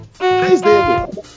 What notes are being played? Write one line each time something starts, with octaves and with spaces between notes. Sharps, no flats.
F#4
F4